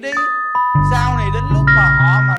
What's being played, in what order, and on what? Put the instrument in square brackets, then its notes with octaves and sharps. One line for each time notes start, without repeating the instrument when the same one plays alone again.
[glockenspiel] D#6 A6
B5
[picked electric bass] G1 D3
A#1 C#3
[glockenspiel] F6 A#6
[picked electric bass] C3